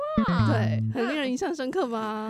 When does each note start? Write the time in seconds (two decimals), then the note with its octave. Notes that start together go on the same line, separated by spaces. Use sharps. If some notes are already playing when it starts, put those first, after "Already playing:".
0.18 A3
0.28 F3
0.39 A2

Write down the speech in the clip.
哇，对，很令人印象深刻吧？